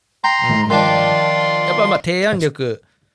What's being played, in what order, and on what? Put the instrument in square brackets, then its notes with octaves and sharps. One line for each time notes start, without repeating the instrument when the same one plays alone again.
[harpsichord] G5 [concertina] A#5 C6
[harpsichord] D#3 F3 D4 [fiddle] F4 D5 [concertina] C6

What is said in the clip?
うん。やっぱまあ提案力